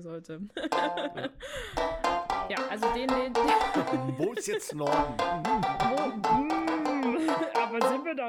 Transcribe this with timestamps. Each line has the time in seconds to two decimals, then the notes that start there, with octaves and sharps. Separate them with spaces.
0.72 F3 F4
1.77 E3 E4
2.04 F3 F4
2.30 G3 G4
2.57 C4 C5
2.83 A#3 A#4
3.09 C4 C5
3.35 A#3 A#4
3.48 A3 A4
3.61 G3 G4
3.74 E3 E4
3.87 C4
4.87 E4
4.92 D3 D4
5.19 F3 F4
5.45 A3 A4
5.63 G3 G4
5.80 G3 G4
5.97 G3 G4
6.24 A3 A4
6.50 G3 G4
6.67 E3 E4
6.85 C4
7.03 A#3
7.28 E3 E4
7.55 A#3 A#4
7.81 C4 C5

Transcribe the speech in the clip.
sollte. ja. Wow. Ja, also den lehnt. Wo ist jetzt Norden? Wo? Mm, aber sind wir da